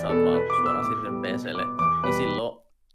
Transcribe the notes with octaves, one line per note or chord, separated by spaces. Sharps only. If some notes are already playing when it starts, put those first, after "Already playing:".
Already playing: E2 D5
B2 B3 A4
B2 B4
D6
B3
E6
A2 D6
G3 B3
B2
B3 D6
E2 D6
B2 G3 B4